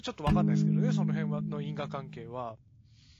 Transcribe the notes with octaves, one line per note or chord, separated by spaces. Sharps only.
D#3 G#3